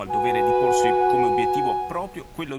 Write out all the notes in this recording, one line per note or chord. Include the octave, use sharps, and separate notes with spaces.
F#4 B4 G#5